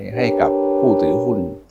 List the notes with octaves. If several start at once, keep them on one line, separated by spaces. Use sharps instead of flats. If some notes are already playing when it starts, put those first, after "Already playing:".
D4 G4 A#4 B4 C#5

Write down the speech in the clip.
ให้กับผู้ถือหุ้น